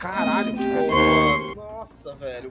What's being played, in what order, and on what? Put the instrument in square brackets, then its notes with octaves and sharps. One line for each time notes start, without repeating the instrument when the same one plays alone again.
[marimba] A3 B3 C4 [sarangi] D#5
[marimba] C4 [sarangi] G4
[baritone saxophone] D#2 [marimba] C5 [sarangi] C6 [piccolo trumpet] C#6